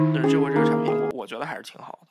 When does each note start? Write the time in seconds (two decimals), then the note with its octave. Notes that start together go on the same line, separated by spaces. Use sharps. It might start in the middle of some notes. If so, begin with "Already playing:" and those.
Already playing: D#3 D#4 E4
0.24 C#4 G#4
0.55 D#3 A#3 D#4
0.88 G#4